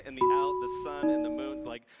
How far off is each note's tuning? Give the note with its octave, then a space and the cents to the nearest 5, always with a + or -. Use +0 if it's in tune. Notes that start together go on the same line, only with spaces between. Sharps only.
F#4 +0 B5 +0
D#4 +0 D5 +0